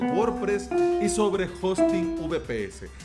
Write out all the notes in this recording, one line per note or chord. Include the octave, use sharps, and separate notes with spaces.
B3
F4
E4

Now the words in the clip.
WordPress y sobre hosting VPS.